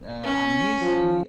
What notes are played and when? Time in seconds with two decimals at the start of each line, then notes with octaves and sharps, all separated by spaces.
0.23 C#4
0.82 F3